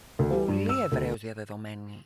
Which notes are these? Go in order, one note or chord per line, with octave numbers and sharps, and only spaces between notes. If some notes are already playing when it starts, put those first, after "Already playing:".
D2
G3
G2
E6
D2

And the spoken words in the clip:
πολύ ευρέως διαδεδομένη.